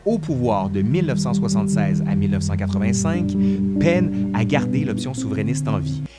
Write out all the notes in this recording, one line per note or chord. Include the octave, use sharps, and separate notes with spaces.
D#3
F#2
G3
G3
D#3
G3
G3
G3
D#3
G3
F#2
F#2
G3
G3
A#2
D4
G3
G3
D4
A#2
G3
A#2
B3
A#2
E4
C4
D3
D3
E4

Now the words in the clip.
au pouvoir de 1976 à 1985 peine à garder l'option souverainiste en vie.